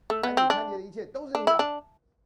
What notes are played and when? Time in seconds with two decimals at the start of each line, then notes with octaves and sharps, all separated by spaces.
0.10 A3
0.23 B3
0.37 C4
0.50 D4
1.35 D4
1.47 E4
1.59 D4